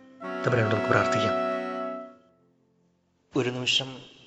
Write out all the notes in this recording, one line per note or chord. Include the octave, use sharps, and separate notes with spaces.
F#3 B3 C#4 E5